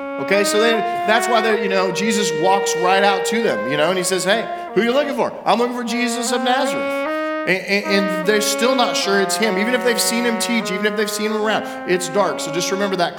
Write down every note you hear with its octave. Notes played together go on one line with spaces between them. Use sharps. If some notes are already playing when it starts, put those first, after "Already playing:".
Already playing: C#4
D#4
F4
F#4
A#4
A#4
C5
C#5
F4
A#3
A#3
C4
C#4
D#4
D#4
C#4
F3
F#3
G#3
C4
C#4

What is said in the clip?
Okay? So they, that's why they, you know, Jesus walks right out to them, you know, and he says, Hey, who are you looking for? I'm looking for Jesus of Nazareth. And, and, and they're still not sure it's him. Even if they've seen him teach, even if they've seen him around, it's dark. So just remember that